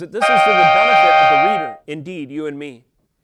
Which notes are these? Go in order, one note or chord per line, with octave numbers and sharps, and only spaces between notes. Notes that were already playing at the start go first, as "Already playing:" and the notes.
C#5 D#5 F5 G5